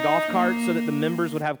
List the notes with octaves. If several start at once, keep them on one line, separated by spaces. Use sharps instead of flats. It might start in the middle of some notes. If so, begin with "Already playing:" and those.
Already playing: D#4
A#3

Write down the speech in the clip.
golf carts so that the members would have